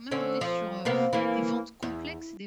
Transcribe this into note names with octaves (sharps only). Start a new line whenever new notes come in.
D3 C4 C#4
F3
C3 A#3 B3
E3 A#3
E2